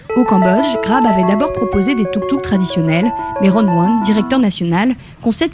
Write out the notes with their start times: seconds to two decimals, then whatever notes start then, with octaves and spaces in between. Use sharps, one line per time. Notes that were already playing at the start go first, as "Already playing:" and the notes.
0.10 A4
0.26 A5
0.42 E5
0.58 E4
0.75 A4
0.91 A5
1.08 E5
1.23 F#4
1.40 C#5
1.57 F#4
1.73 F#5
1.89 F#4
2.05 C#5
2.22 F#4
2.37 F#5
2.54 E4
2.70 C#5
2.87 E4
3.03 A5
3.19 E4
3.36 C#5
3.52 E4
3.68 A5
3.85 B3
4.01 E4
4.17 B3